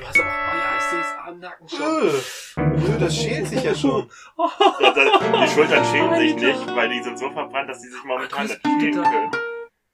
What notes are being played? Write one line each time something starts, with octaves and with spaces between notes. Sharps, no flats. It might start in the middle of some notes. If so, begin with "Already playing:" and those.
D4 C#5 E5 C#7
D2 D#3 E3 B3 E4 D5
C3 F#3 A3 A#3
A#2 D4 A#4
F#4
D4
A5
A#4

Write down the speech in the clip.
du hast aber auch. Oh ja, ich sehe es am Nacken schon. Öh, Oh, öh, das schält sich ja schon. Ja, da- die Schultern schälen sich Alter. nicht, weil die sind so verbrannt, dass die sich momentan Ach, das nicht schälen da. können.